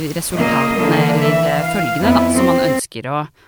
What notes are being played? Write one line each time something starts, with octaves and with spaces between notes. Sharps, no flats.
A#2 C#3 A#3 D#5
D3 E3 A#3
E3 E5
F5
F2 B3 E4
C4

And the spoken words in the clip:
resultatene eller eh, følgene da, som man ønsker å,